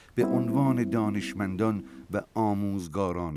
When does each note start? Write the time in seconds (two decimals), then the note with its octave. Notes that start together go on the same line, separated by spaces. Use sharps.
0.21 G3 B3 C4 E4